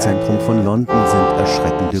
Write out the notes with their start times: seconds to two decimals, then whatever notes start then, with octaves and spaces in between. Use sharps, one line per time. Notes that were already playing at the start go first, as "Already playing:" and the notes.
Already playing: A2 E3
0.88 D2 D3 F3 G4